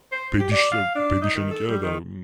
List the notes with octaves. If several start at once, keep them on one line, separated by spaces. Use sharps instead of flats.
C5
G4
D5
F5
D4
D#4
D#3
A4
G3
D#3